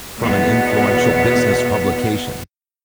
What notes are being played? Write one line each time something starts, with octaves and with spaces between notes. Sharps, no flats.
E2 B2 B3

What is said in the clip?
from an influential business publication.